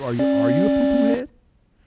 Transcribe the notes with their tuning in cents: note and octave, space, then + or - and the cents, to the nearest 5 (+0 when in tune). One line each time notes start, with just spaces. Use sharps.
C#4 -25 D5 -5